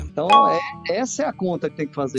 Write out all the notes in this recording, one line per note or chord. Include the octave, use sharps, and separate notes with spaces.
G#5 C#6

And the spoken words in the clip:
Então, é, essa é a conta que tem que fazer.